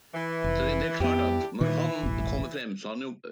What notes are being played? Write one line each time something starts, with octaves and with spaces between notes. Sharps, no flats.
E3
F1
F2 B3 D4 E4 G4
A#2 D#3 E3
E1 A1